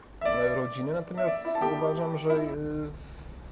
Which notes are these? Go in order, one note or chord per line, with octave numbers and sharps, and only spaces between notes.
E5
D5
E5
D5
E4 E5
A5
G4 G5
E4 E5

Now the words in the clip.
rodziny, natomiast uważam, że e,